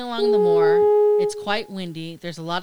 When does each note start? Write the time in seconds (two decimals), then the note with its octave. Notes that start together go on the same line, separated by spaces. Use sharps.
0.20 G#4